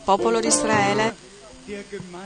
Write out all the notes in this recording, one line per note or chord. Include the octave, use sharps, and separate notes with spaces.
F4 A#4
D4
C5
D5
C3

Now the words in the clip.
popolo di Israele